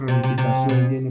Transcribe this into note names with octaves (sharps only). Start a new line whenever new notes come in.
C3
C3
C3
B2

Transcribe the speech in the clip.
ramificación viene